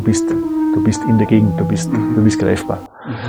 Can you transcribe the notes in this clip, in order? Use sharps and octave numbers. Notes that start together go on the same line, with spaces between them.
E4
D#4
D4
E3
D#4
C4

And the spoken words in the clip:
bist, du bist in der Gegend, du bist, mhm. du bist greifbar.